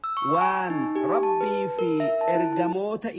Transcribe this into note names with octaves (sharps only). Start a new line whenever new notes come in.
E6
C#6
G#5
D#4
G4
A5
B4
A#4
E5
A5
E4
A5